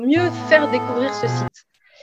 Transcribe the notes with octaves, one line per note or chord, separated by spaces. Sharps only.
A2 B3
B3
A4
B3
G#3
G#4
B2 F3